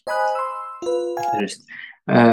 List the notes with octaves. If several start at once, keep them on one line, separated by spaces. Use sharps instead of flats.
C5 D#5 G#5 B5 D#6 F#6
C6 E6
F4 B4
F5 G#5